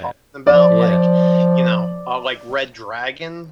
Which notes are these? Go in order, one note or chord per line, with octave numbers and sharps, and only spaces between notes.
F3 D5